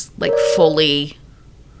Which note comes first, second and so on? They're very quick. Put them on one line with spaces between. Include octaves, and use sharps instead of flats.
C#5 A#4 D5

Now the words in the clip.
like fully